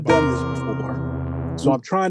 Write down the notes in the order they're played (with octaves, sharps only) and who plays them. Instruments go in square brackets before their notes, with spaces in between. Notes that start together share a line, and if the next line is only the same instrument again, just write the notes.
[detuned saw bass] E2 [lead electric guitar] C3 [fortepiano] A#4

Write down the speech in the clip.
done this before. So I'm trying